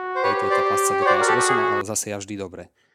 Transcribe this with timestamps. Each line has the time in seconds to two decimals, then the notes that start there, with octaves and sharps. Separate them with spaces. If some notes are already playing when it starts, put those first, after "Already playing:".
Already playing: F#4
0.16 C5
0.23 G4 B4 C#5
0.50 C5 D5
1.01 C#5
1.06 F#4 C5 D5
1.20 A#4
1.27 G4 A4
1.48 G#4